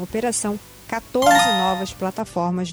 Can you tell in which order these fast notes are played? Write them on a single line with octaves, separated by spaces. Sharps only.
C6 F5 A5 A#5 D#6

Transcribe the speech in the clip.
operação 14 novas plataformas